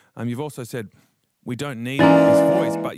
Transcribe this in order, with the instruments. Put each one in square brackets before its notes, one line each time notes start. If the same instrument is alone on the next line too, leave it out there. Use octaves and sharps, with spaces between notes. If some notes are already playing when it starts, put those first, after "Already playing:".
[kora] E3 G#3 A#3 [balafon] C#4 D#4 [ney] D5